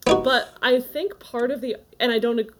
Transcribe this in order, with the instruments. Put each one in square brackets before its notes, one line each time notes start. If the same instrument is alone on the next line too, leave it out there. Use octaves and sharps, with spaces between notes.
[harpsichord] B3 D#4 F#4